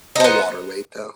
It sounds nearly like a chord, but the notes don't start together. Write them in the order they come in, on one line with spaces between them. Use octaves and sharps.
D#4 C5 B3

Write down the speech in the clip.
All water weight though.